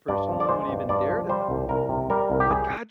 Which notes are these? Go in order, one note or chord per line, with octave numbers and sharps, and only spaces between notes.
G2 D5
F3
D5
G#3 C5
G2
G2 D5
F3
G3 C5
C2
C2 A#4
C3
G3 A#4
C2
G4
C2 G#4